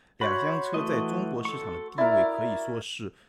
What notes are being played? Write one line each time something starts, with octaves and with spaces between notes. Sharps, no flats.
F#4 C5 C#5 B5
E3 A3 D#5
A4 C#6
E4 A#4 D5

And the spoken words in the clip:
两厢车在中国市场的地位可以说是